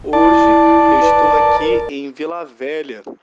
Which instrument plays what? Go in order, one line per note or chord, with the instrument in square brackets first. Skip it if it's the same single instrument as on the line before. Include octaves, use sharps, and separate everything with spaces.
[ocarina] E4 [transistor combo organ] D5 A5
[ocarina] B4
A#4